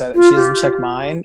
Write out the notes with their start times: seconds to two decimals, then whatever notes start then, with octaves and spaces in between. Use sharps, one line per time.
0.15 F4
0.36 G4